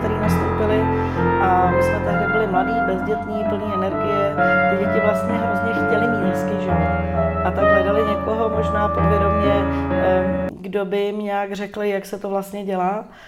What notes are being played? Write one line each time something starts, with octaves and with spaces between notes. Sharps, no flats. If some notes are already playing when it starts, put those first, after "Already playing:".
Already playing: F1 F3
F2 G#4
C3 A4
F3 A#4
F1 C5
F2 F5
C3 F5
G2 F5
E5
G2
D#5
D3 E5
F#3 F5
G2 E5
G2 F5
D3
F#3
E2 F5
E2 E5
C#3 D#5
D5
F#3
D5
E2
E2
C#3
F#3